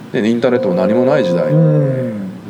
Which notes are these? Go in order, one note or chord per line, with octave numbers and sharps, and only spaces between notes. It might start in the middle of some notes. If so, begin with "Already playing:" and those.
A#3 B3 C5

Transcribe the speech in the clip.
ね、インターネットも何もない時代に、うん。